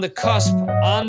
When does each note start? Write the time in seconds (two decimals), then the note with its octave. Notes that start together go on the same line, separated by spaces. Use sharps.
0.18 F#5
0.23 G#2 C#5 E5
0.46 F#3
0.68 G#2 D#5 F#5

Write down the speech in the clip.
the cusp, on